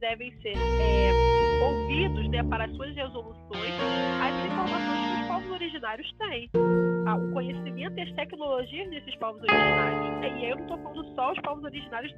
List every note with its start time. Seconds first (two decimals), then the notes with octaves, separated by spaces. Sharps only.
0.54 B1 A#4
1.39 D2
3.54 F3
3.79 F3 C4 A#4 C#5
4.47 G#3 D4
4.67 A#3
6.54 F3 A#4
9.49 D2 G#4